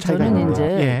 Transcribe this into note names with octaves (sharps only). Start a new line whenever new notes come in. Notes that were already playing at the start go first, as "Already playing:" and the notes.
F#2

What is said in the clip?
차이가 저는 있는데. 이제, 예.